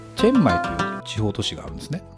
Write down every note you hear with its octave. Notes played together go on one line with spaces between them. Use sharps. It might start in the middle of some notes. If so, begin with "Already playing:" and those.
C4
G3
F4
G3
G3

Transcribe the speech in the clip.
チェンマイという地方都市があるんですね。